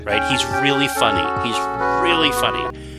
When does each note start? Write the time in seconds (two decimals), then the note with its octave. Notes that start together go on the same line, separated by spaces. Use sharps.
0.11 C#4 G5
0.32 A5
0.39 G4
0.53 G5
0.68 C#4
0.74 G5
0.95 C#4 A4
1.24 F#4
1.52 C#4
1.80 F#4 B4
2.09 B3
2.36 F#4